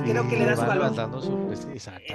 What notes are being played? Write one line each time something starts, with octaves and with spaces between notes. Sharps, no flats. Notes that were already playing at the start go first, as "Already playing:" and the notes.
Already playing: D3 G3 D4
G3 D4
D3 A#3
G3 D4
D3 A3
G3 D4
F3 G3
A#3 D#4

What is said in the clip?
Sí, creo que y le da su valor. levantando su prestigio, exactamente.